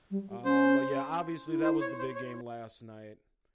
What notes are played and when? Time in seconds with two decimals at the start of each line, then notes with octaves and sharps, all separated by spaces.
0.11 G3
0.44 C#4 C5
1.48 E4
1.64 C5
1.81 C#5
1.99 C5
2.16 C#5